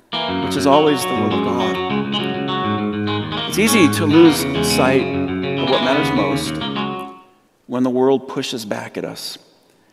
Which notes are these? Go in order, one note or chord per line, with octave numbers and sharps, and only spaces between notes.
E3 A#3
F#2
F#2
F#2
F#3
F#3
F#3
G#2
F#2 G#3
F#2
F#3
F#3
C#2 G#3
C#2
G#3
C#2 F#3
C#2
F#3
G#2
G#2
G#2
D#3 G#3
D#2
G#3
D#3 A#3
D#2
G#2 C#4
G#2
G#2
D#3 B3
E2 A#3
C#3
E2 G#3
C#3
F#2
C#3
F#2
F#2
C#3
E3
A#3
E3 G#3
A#3
C#3 B3
D#2
C#3
D#2
D#2
C#2 A#3
F#3 G#3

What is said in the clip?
which is always the will of God. It's easy to lose sight of what matters most when the world pushes back at us,